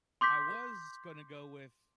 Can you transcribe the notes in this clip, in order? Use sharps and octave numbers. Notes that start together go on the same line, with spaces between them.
C6 D6 G6 B6